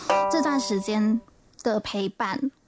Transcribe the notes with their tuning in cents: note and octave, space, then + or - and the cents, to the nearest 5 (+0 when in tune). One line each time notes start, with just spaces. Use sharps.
G3 +0